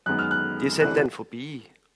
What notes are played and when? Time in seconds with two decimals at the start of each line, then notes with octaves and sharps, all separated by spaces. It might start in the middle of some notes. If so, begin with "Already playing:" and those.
0.06 F#2 D#3 G#3 B3 F#6
0.19 F6
0.31 F#6
0.81 C3 E3 A3 D4 F#6